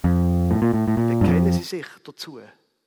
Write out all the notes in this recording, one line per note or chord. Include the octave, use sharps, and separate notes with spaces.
F2
A2
A#2
A2
A2
A#2
G2
F2